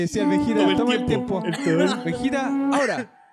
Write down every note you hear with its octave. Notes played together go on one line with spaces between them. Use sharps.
D4
D4
B3
A3
C#4
B3
B3
C#4